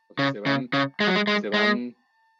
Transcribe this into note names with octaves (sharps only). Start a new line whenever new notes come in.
C#3
C#3
C#3
G#3
F#3
G#3
G#3
G#3